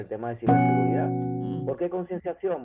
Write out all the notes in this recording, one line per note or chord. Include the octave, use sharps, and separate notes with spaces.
B2 F3 C#4 F#5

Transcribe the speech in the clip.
el tema de ciberseguridad. Mm. ¿Por qué concienciación?